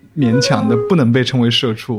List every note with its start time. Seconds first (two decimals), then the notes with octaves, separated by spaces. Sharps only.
0.20 F4
0.31 B4
0.43 C#5
0.55 C4
0.67 G#4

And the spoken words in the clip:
勉强的，不能被称为社畜。